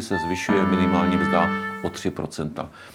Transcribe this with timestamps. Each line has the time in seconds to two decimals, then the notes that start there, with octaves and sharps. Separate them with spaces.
0.12 A5
0.49 G2 A4